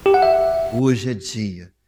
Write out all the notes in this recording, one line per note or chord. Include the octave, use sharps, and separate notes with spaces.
G4
F#5
E5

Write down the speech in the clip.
Hoje é dia